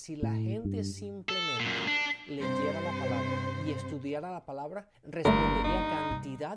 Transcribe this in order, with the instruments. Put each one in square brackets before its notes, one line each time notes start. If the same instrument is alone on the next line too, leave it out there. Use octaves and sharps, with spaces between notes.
[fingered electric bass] A2
G2
[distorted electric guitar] A4
F#2 A#2
D4
[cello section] G2 C3 C5
[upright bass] F#1 C2 [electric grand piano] G2 [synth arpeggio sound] D3 G3 A3 [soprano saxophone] A#4
[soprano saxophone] D#4
[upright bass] G2 C3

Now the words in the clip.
si la gente simplemente leyera la palabra y estudiara la palabra, respondería cantidad